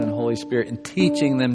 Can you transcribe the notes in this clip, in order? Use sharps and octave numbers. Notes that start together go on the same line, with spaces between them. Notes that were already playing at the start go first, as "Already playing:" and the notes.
Already playing: D4
D4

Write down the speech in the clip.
and Holy Spirit, and teaching them